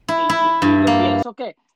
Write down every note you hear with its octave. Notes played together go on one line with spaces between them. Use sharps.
E4
E4
G2
A#3